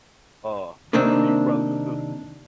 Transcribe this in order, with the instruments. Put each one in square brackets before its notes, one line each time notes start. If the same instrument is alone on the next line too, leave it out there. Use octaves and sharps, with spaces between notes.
[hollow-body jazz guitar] C3 D#3 A#3 C4 D4